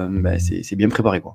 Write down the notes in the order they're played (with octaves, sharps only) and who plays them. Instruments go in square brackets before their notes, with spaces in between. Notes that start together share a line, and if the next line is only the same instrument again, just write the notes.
[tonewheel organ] F2